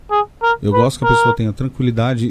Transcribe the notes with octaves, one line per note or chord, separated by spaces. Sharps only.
G#4
A#4
B4
A#4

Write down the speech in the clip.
Eu gosto que a pessoa tenha tranquilidade.